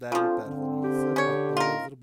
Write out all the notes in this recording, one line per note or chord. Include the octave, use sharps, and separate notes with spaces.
C#3 F3 C4 D4 F4 A4
D3 C4
G4
D3 C#4 C#5
C#4 D#4 F4 A#4